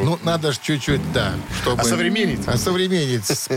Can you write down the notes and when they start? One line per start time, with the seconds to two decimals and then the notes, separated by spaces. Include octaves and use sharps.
0.89 E2 D#3 G3 B3
1.14 D2 G2 B2 D3
1.49 A#1 F#2
1.85 A#3
2.31 C#2 G2 C#3
2.47 G1 F#2 A3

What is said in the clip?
Ну, надо же чуть-чуть, да, чтобы... Осовременить. Осовременить.